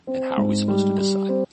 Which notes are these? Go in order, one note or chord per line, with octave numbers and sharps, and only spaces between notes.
C4
G#2
G3
G3
C4